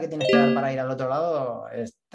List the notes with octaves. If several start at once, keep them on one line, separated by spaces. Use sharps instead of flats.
A#3 G4 C5 D#5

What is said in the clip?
que tienes que dar para ir al otro lado es,